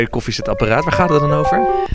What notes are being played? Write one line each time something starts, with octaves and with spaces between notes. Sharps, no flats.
C#5
C7
B5
D5
C#6
C5
G5
F#4
G4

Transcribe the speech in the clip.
de koffiezetapparaat? Waar gaat het dan over?